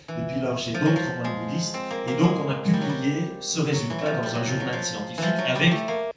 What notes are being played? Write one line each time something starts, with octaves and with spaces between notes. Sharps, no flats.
E3
F3
F#3
F3
G#3
C4
A#3
A#3
G#3
G3
F#3
G3
F#3
E3
F#3
F3
G3
F#3
F3
F#3
F3
E3 F3
F#3
G3
A3
A#3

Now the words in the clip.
depuis lors chez d'autres moines bouddhistes, et donc on a publié ce résultat dans un journal scientifique avec